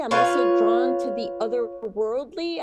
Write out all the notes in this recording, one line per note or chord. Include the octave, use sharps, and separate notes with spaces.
F4 B4 C#5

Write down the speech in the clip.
I'm also drawn to the otherworldly.